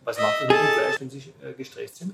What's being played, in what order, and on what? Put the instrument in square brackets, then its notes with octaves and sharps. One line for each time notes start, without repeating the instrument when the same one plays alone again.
[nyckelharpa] D#5 E5
[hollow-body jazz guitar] G#4 [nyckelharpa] A4 A5